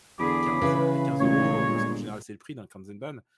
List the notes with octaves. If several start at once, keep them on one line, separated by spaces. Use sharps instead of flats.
E2 D3 G#4 B5 D6
C#3 E3 B4
A1 A#2 G#3 C#5
G1